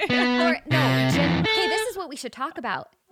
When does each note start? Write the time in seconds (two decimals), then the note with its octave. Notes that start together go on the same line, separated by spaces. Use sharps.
0.10 B3
0.71 C3
1.12 F2 E3
1.45 A4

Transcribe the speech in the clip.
Laura, no, Jen. Hey, this is what we should talk about.